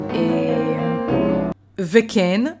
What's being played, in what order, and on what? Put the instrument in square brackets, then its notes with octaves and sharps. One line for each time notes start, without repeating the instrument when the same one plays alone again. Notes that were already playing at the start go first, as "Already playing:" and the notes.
Already playing: [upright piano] G#2 D#3 F#3
[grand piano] A3 B3
B3 C#4
A#3 C4
A#3 C4
[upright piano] C2 C3 F3 G#3 [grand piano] B3 C#4
[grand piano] D4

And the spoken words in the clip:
וכן,